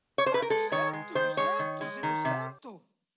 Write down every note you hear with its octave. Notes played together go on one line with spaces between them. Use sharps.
C#5
C5
B4
A#4
G#3 A4
D#3 C#5
G#3
D#3 C5
G#3 C#5
D#3
G#3
D#3
C3